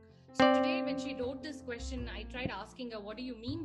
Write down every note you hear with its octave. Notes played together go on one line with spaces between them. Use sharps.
C4 D5